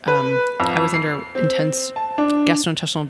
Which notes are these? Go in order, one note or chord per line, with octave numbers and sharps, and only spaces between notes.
B4
F2
C7
C4
A5
D4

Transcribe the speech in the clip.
um, I was under intense gastrointestinal